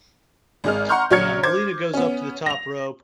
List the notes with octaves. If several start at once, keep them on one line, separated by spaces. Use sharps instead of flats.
G#1 G#3 F6
F#5 A#5 C6 C#6 F6 G6
A#1 F#3 C#5 F6 G#6 C#7
C5 D6 G#6
B3 C#4
A#6 F7